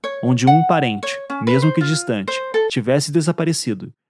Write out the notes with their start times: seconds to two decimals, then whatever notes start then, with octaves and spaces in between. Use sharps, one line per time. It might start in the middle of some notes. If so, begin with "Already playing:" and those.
0.04 C#5
0.47 F#5
1.03 C#5
1.30 C#4
1.47 B4
1.62 C5
1.81 F4
2.28 C5
2.54 A4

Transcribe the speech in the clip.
onde um parente, mesmo que distante, tivesse desaparecido,